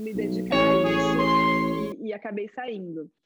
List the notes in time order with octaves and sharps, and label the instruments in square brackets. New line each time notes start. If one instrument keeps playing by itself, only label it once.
[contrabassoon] B1
[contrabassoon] A1 [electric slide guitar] C#5
[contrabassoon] A1 [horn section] G#4
[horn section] C6